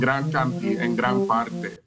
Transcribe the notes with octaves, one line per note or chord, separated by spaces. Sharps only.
D#3
D#3
F3
G3
F3
G3
A#3
F3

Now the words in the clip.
gran cantidad, en gran parte.